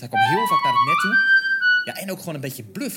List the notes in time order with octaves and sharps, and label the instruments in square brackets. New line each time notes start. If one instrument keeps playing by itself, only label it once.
[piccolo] G5
A5
B5
C#6
B5
C#6
D6
F#6
G6
F#6